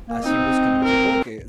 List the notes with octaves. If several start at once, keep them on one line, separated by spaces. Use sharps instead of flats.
A#3
C4 D#4
A#4